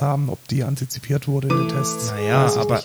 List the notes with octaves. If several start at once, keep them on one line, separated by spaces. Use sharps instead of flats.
E3 A3 D6 D#7
G#4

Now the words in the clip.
haben, ob die antizipiert wurde in den Tests. Naja, aber-